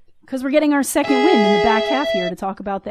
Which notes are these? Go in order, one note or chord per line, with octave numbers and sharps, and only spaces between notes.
G#4 E5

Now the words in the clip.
because we're getting our second wind in the back half here to talk about the